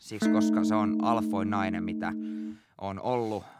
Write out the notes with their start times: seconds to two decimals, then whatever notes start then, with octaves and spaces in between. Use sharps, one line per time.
0.22 A3 D#4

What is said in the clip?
Siksi, koska se on alfoin nainen, mitä on ollut